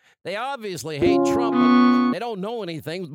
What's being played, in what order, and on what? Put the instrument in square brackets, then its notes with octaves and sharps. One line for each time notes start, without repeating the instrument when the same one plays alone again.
[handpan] C#4 F4
[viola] B3 C#6